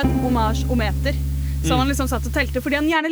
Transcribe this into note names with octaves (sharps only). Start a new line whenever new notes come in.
C#2 C4